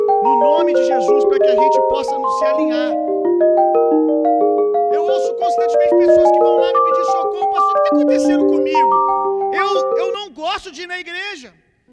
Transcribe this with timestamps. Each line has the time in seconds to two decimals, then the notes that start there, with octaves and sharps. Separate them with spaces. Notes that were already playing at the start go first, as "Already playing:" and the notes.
Already playing: G#4 A#4
0.08 G5
0.25 A#5
0.41 D5
0.58 F4
0.75 C5
0.91 G5
1.08 G#4
1.24 G4
1.41 D#5
1.58 A#5
1.75 C5
1.91 A#4
2.08 G#5
2.24 C6
2.41 D#5
2.58 D#4
2.74 D5
2.91 F5
3.08 G4
3.25 F4
3.41 D#5
3.57 G5
3.75 A#4
3.92 D#4
4.08 D5
4.25 F5
4.41 G#4
4.58 G#4
4.74 F5
4.91 G#4
5.08 C5
5.24 A#4
5.42 F5
5.58 A#4
5.74 D5
5.92 F4
6.08 D#5
6.25 G#5
6.41 A#4
6.58 C5
6.75 D6
6.91 C5
7.08 G5
7.24 G#4
7.42 G5
7.58 D6
7.75 D5
7.92 D4
8.08 C5
8.25 D4
8.41 G4
8.58 C5
8.75 A#5
8.92 D6
9.08 G5
9.25 G4
9.41 G5
9.58 D6
9.75 C5
9.92 A#4